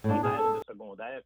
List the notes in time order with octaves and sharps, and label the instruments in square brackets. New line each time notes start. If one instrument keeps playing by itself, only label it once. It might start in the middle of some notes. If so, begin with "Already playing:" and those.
[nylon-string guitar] A2
[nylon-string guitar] G#2 [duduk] D4
[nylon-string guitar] B2 [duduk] G#4
[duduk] A4